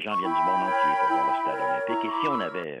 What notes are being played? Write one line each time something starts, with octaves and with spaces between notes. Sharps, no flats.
C#6
E4 G5 B5
A#4 C#5
E4
A#4 C#5
E4 A#5 C#6
B5 D6
A#4 C#5 C#6 E6